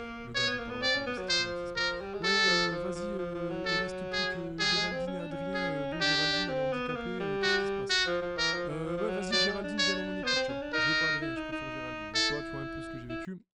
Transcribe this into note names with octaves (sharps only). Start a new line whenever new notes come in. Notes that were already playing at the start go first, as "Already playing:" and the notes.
Already playing: A#3
B3 C#5
B3
A#3
B3
C4 D5
C#4
B3
F#3
F3 C5
F3 A#4
G3
G#3
G3 A4
F3
F3
F3
F3
F3
F#3
A4
G#4
G3 G#4
G#3
C4
C#4
D4
C#4
G#4
D#4
D4 G4
D4
D4
C4
B3
B3
A#3
G3
F#4
F#4
F3
F3
E3 A#4
F3
E3
F3
F3
F#3
F#3
F#3 D5
G#3
D4
C#5
B3 C5
C4
C#4
D4
D#4 A#4
E4
D#4
D#4
E4 A4
E4